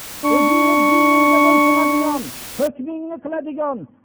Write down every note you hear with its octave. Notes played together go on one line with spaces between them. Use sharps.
D4 C#6